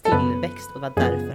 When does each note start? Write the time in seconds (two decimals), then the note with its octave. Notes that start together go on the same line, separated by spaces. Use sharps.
0.05 A4
0.12 F#2 C#3 F3 B3 B4
0.97 F#2 C#3 F3 B3 G#4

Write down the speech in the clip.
tillväxt och det var därför